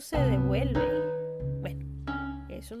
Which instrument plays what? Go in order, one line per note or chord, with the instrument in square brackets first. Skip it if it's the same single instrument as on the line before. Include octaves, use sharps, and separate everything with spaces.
[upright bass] C2 G2 [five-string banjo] B3 A5
[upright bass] D#3 [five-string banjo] D#4 B4 C#5
[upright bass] C#2
[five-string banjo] C#4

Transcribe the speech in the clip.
se devuelve. Eso es